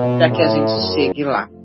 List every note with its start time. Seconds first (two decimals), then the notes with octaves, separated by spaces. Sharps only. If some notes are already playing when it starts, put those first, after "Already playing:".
Already playing: B2
0.29 A2
0.77 F#2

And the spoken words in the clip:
para que a gente chegue lá.